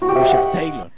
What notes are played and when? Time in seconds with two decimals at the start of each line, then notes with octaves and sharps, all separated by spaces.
0.02 F#4
0.08 G4
0.15 E5
0.22 D#5
0.29 F#5